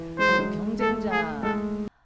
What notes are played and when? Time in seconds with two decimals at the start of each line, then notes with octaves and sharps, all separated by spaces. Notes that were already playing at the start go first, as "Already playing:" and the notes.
Already playing: E3
0.19 G#3 C5
0.28 F#3
0.38 G#3
0.81 A3 A4
1.12 G#4
1.43 G#3 A4